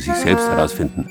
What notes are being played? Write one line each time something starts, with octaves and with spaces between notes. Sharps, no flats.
F4
C4
A#3